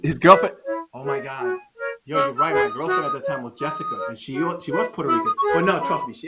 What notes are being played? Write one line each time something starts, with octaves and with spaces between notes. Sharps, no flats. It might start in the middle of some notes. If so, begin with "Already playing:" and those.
B4 E5
E4 C#5
G#4 B4
D#5
F#4 G#5
A#4 C#5
C#4 E6
E6
G#4 B4
D#6
F#4 D#6
C#5
D#4 D#6
A#4 C#5
F#4
B4
E4 E6
D#6
C#6
G#4 B4 D#6
C#6
C#4 B5